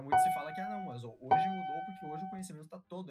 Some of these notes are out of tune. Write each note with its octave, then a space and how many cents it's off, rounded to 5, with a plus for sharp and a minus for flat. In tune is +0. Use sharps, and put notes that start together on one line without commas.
F#5 +10
F#5 +45